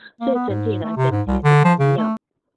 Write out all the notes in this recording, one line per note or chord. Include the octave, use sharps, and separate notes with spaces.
A#3
B3
G#2
A3
C3
G#2
C2
D3
F3
C#3
A3